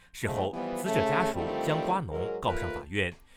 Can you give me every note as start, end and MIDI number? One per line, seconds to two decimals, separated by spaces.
0.24 0.45 50
0.24 0.45 53
0.24 0.45 56
0.24 0.45 57
0.53 0.84 52
0.53 0.84 53
0.53 0.84 55
0.53 0.84 59
0.85 1.30 49
0.85 1.30 57
1.34 1.95 50
1.34 1.95 51
1.34 1.95 53
1.34 1.95 55
1.34 1.95 57
1.34 1.95 60
2.11 2.38 44
2.11 2.38 54
2.11 2.38 56
2.11 2.38 70
2.46 2.78 39
2.46 2.78 57
2.46 2.78 65
2.46 2.78 70
2.46 2.78 71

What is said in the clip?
事后，死者家属将瓜农告上法院。